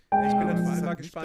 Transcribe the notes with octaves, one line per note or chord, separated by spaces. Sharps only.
G#3 G5
F3